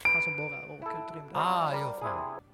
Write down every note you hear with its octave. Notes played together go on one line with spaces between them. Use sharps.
B4 D7
E4 A4
F3 G3 C4
G3 A#4
C3 E4 G#4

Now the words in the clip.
Han som borrar och åker ut i rymden. Ah, jo fan.